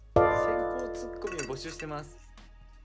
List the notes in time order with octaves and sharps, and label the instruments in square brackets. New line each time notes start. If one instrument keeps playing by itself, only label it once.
[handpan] F4 A4 B4 D5 D#5 F5